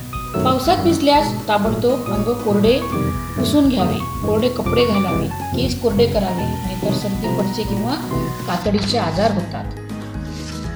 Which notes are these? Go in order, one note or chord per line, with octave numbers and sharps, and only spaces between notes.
D#6
F#2 D#3 F#3 A3 E6
F#2 D#3 G3
G#3
B2
A#2 F#3 A3
A#2 G3 D#6
A#2 G3
C#6
F2 C3 D#3 G3 D6
G2 D#3 F#3 A3
F#2 D3 F#3 A3 D#6
C#6
G2 E3 G#3
F2 C3 F3 D6
C#6
D6
C3 E3 G#3 D6
A5
G#5
E2 C3 F3
F#2 C#3 F#3
A#5
E2 B2 G#3 A5
C3 D#3 F#3
C3 F3 A3 A#5
A#2 G3
C3 E3 A3 C6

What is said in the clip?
पावसात भिजल्यास ताबडतोब अंग कोरडे पुसून घ्यावे. कोरडे कपडे घालावे. केस कोरडे करावे. नाहीतर सर्दी पडचे किंवा कातडीचे आजार होतात.